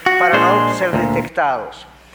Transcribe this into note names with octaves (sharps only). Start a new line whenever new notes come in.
F#4
A#2 G#3 D4 G#4 C5
D2 A#2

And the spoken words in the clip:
para no ser detectados.